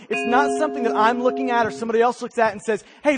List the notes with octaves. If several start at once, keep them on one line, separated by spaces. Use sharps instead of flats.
C4 G#4 F5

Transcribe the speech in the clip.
It's not something that I'm looking at or somebody else looks at and says, hey,